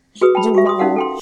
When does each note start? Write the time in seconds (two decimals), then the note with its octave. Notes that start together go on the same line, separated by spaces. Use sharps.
0.21 F#4 G#4 B4 D#6
0.35 G5 A5 B5
0.55 F#4 G4 E5
0.67 C6 D#6
0.79 C#4 D#4 A#4 F5 F#5
0.96 A4 G5 C6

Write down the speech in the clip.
順番を